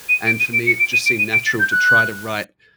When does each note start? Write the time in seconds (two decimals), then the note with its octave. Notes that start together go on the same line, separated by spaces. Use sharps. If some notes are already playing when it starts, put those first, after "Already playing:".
0.09 D#7
0.27 D7
0.40 D#7
0.53 D7
0.67 C#7
0.79 D7
0.93 D#7
1.06 D7
1.19 D#7
1.33 D7
1.46 A6
1.59 G6
1.72 F#6